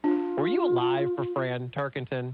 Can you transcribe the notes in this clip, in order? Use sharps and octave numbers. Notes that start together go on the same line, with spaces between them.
D4 F4